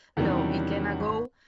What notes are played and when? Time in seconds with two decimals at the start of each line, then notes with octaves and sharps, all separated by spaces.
0.17 E2 C3 D#3 F#3 G3 C#4
1.00 G#1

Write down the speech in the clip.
Leo Ikenagou,